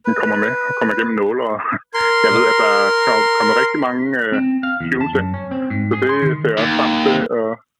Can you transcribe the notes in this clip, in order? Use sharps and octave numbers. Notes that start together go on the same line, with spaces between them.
B4
A#4 C6
C4
F5
E2
A5
F#2
C#4
C4
G#2
G#4
C6
D#3
D#2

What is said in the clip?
den kommer med og kommer igennem nåle. Og jeg ved, at der er kom- kommet rigtig mange øh, tunes ind, så det ser jeg også frem til, og,